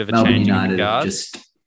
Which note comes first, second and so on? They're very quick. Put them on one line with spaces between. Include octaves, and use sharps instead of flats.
B3 F#3 G#2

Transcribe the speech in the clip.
of a Melbourne change in United the have just